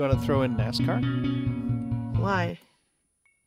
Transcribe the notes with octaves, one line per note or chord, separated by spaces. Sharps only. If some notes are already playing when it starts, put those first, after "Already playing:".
Already playing: C#4
A#2
A#2
A#2
B2 C#4
B2 C#4
B2 C#4
A#2
A#2
A#2
A2